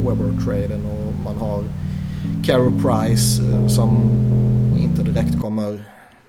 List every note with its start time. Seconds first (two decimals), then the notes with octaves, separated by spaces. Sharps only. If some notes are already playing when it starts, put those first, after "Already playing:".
Already playing: B1 A2 F3 A3 C4
0.18 B1 A2 F3 A3 C4
0.59 F2 D3 G3
1.00 F2 D3 G3
1.42 F2 D3 F#3
1.83 F2 D3 F#3
2.24 G#2 E3 G#3 C#4
2.65 G#2 E3 G#3 C#4
3.07 B1 B2 G#3
3.48 B1 B2 G#3
3.90 C#2 B2 G#3
4.31 C#2 B2 G#3
4.72 D#2 D3 F3 A#3
5.14 D#2 D3 F3 A#3